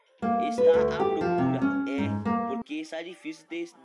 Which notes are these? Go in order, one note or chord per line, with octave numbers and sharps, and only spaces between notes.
A#3
B4
D2
G4
F3
C3
C#4
G#2
A#3